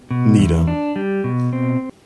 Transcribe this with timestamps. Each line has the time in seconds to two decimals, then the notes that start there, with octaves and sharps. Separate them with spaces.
0.11 B2
0.39 E2
0.68 D4
0.96 G3
1.24 B2
1.53 C4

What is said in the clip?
nieder.